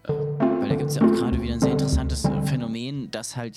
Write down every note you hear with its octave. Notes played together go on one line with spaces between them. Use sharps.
D3
A3 C4 F4
D3
A3 C4 F4
D2
D3 G3 C4
D2
D3 G3 C4